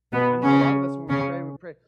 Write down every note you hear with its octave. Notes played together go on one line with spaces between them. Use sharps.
B2 B3
C#3 C#4
C#3 C#4